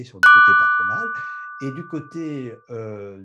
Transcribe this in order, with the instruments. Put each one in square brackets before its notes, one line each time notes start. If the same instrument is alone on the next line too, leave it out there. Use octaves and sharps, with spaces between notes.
[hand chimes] D6 F#6